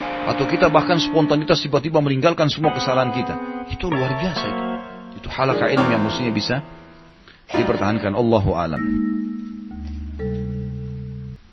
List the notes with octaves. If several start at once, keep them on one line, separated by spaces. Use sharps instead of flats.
D4 C5 F5 G#5
B3 C4 G#4 F#5
A#4 C#5 E5 A5
F#3 A#3 C5 E5 C#6
D#3 F3 G#3 D4 G#4
E2 A#2 C4 C#5 D6 F6
F#3 G3 D4 D#4 F4
G#3 A#3 D#4 E6 A#6
D2
C3 G3 A4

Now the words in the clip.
Atau kita bahkan spontanitas tiba-tiba meninggalkan semua kesalahan kita. Itu luar biasa itu. Itu halakah ilmu yang mestinya bisa dipertahankan. Allahu alam.